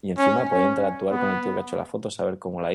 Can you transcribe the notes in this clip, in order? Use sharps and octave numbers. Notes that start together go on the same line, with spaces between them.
C#4
C#4
B3